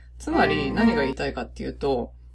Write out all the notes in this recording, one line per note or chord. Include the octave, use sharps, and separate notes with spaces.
A#2 F3 G3 G4
A#3 A#4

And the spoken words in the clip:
つまり、何が言いたいかっていうと、